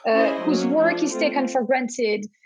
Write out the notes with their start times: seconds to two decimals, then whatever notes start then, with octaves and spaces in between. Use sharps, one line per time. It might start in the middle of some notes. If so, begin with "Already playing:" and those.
0.14 C#4 E4 G#4 C5 D#5
0.47 F#3 A#3 C#4
0.79 F3 A3 D4
1.12 A3 C4 F4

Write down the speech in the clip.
uh, whose work is taken for granted